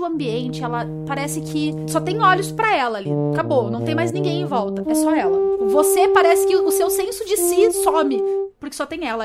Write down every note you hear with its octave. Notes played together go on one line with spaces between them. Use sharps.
D#3
D3
A#2
A#2
D3
G3
D#4
G4
G4
F4
G4
G4